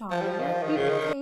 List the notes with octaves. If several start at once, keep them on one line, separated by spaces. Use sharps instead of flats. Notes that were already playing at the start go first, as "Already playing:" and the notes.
F3
G3
F3
D#3
F3
D#3
C#3
D#3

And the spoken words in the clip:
haliyle bir telif